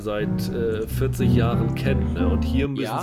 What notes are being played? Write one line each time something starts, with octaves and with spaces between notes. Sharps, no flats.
B1 A2 D#3 F#3
G1 F#2
C2 B2
F#1 E2 B2 F#3 A3
C2 C3 E3 G3
D#2 G3 B3
D#2 A3 C4